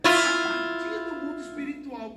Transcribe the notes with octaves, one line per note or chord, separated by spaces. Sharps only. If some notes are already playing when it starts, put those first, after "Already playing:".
E4 F4